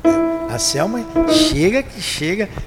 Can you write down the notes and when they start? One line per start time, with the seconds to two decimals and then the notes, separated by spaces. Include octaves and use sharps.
0.04 E4
1.16 E4
1.28 D#4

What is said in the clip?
A Selma chega que chega.